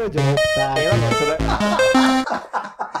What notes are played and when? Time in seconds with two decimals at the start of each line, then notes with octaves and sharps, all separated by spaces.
0.18 C#3
0.37 D#5
0.76 D#5
0.92 A#2
1.11 A4
1.39 A1
1.60 G#3
1.79 C5
1.94 C4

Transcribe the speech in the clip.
hogy ropták? Én azon csoda...